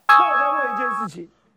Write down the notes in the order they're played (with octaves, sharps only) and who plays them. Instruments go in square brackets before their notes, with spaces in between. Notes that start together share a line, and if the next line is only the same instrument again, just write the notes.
[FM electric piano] G#5 C#6 D#6 E6 G#6